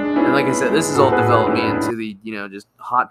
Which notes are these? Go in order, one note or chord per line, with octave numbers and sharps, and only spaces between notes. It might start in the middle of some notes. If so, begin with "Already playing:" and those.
Already playing: G#3 D4
B3 C#4 E4
B3
G#3
A2 F#4 A4
G#4 B4
A2
G#4 B4
A2 C#4 E4
D4
A2